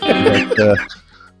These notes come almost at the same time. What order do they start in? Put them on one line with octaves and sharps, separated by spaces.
G4 D#4 A3 F#3 C4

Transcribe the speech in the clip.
bet, uh,